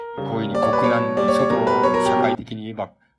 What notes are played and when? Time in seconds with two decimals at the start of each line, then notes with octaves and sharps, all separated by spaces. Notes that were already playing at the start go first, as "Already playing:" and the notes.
Already playing: A#4
0.17 C#3 G3
0.51 A#2 G3 D5
0.62 C#5
0.73 B4
0.83 B2 F#3 C#5
1.17 A#2 G3 D5
1.28 C#5
1.39 C#5
1.50 B2 G3 A#4
1.67 B4
1.83 B2 F#3 C#5
1.94 A#4
2.05 G4
2.16 B2 F#3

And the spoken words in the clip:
こういうふうに国難に、外、社会的に言えば、